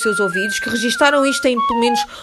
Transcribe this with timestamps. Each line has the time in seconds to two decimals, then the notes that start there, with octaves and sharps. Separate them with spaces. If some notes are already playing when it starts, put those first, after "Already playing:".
Already playing: F6
0.33 G#6
0.37 G6
0.96 F6
1.12 E6
1.26 F6
1.57 C#6
1.71 A#5
1.86 G#5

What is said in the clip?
seus ouvidos, que registaram isto em pelo menos